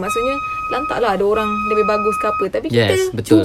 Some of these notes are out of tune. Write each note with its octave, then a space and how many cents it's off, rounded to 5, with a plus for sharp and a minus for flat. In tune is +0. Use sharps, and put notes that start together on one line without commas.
D#6 +20
D#6 +20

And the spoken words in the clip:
Maksudnya Lantak lah ada orang lebih bagus ke apa Tapi kita Yes, betul.